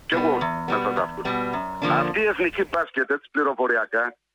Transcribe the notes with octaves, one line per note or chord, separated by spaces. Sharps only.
B2 G3 B3
E2
B2 G3 B3
E2
B2 G3 B3
F#2
D3 F3 A#3 D4